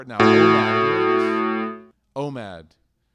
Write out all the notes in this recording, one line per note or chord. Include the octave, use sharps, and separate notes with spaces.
A2 F#4